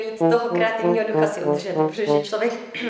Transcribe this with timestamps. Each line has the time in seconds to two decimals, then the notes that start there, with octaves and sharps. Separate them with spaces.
0.20 E3
0.51 F3
0.82 F3
1.14 D#3
1.44 D3
1.75 D#3
2.07 D3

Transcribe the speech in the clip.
mít toho kreativního ducha si udržet, protože člověk,